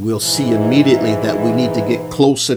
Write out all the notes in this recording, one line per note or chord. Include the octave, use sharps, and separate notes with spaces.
G#2 E3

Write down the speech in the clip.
we'll see immediately that we need to get closer